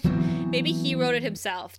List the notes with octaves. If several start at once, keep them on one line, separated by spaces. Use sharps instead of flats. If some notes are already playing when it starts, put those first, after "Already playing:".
E3 F#3 B3 C4